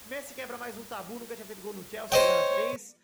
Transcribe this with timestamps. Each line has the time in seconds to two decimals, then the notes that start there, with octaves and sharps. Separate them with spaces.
2.12 C5 C#5 D#5 G5